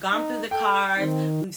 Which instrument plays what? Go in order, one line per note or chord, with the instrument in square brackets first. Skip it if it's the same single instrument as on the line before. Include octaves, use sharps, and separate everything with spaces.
[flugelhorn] D#4
[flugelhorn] A4 [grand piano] G5
[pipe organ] D#3 [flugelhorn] C4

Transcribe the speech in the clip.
gone through the cards. We've